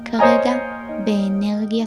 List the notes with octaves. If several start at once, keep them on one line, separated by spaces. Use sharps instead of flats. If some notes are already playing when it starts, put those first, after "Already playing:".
C5 C#5 D#5 G#5 A#5